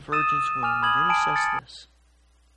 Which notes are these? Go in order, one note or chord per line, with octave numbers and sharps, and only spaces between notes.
D#6 E6 A6 D#7 E7
G#5 D6 F6 F7
B5 D#6 G#6 F#7
G#5 A5 D7
A6 C#7